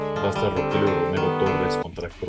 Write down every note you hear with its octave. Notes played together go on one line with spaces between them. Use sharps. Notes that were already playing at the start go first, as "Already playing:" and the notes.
Already playing: D3 G#3
F3
G3
D3 C4
D#3
D3
D#3 B3
D3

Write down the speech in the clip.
Va a estar Rogelio Romero Torres contra